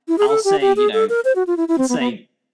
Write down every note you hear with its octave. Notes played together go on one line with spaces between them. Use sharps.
E4
G#4
A4
G4
G4
G#4
A4
A#4
C5
F#4
F4
E4
E4
C4
B3
B3